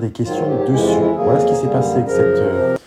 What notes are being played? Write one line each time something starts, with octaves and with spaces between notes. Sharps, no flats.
G#2 D#3 F#3 F4
F4
G4
G4
F2 C#3 E3 G#3 G4
F4
E4
F2 C#3 F#3 A#3 G#4
F#2 D3 G3 A#3
F#2 C#3 F3 A#4
C3 F3